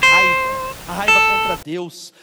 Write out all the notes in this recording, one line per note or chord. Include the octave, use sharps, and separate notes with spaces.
C5
A4